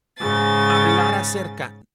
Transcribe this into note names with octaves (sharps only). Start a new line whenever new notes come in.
G#2 C#3 A6